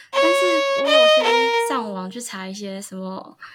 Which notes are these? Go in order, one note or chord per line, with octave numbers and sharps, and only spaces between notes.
C#5
D#5
A#4